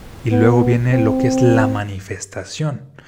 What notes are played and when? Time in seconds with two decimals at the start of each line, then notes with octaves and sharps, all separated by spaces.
0.31 B3
0.92 C4